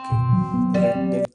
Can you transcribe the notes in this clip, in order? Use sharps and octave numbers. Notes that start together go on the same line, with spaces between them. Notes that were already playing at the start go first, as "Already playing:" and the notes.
Already playing: C4
B2
F#3
B3
F#3 G3
C4